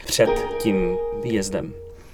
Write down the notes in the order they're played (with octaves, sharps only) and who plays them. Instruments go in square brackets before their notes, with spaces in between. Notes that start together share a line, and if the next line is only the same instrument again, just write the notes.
[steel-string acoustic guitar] G#4 A#4 G5 G#5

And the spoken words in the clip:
před tím výjezdem?